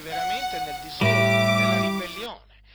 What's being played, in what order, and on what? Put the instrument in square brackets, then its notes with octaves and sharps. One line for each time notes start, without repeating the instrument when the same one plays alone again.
[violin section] F#5
[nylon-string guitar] A2 [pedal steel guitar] G3 G4 [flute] E5 [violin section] D6